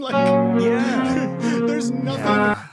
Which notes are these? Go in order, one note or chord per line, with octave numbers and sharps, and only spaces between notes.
A#2 F#3 C#4
A#3
C#3 F3 C4
A#3
C#3 F3
G#3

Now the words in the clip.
Like, yeah. there's nothing Yeah.